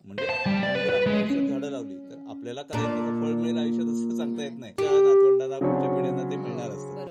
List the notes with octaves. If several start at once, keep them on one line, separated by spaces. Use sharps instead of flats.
C5
A5
G3
D5
B4
B4
G#3
C#4
A#2 D4
G4
C#3 F#3 C4 D4 F#4 C#5